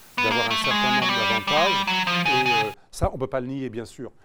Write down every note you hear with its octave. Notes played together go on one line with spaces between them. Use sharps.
B3
A#3
A3
A3
G#3
F#3
G3
G3
G#3
G3
F#3
F3
C#3
C#3